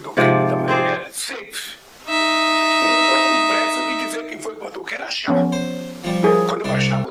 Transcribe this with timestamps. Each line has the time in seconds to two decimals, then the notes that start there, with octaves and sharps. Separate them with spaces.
0.17 G#2 C3 F3 D5
0.68 C4 G#4 C5 D5
2.07 D#4 E5
5.28 F3 B3 C#4
5.52 C5
6.04 F3 G3
6.23 E4 G#4 A#4
6.64 C2 D4